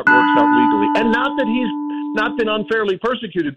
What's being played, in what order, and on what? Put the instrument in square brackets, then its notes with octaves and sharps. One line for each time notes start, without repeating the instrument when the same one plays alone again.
[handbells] D4 A5 B5 [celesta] F#6